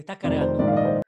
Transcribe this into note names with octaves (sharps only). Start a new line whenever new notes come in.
F1 F2 D#3 D5
C5
A#1 G#2 D#3 D5
F5
D5
D#5
C5